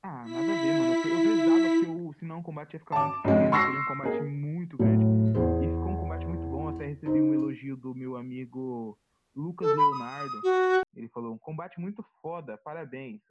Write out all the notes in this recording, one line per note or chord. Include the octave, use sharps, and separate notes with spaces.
E4 B6
A5 D6
B1 F2 D3 G#3
C6 C#6 E6 A#6 C7
A#3 G#4
A2 F#3
E2 G#4 C5
D#4 C5
A4
B5
D#6
F#4